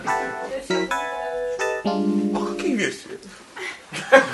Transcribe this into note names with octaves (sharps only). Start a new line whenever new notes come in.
G4 A4 B4 E5 F#5 A5
F#3 E4 A#4 B6
B4 E5 F#5 G#5 A6
G4 A4 B4 D#5 A5
G3 G#3 D4 F4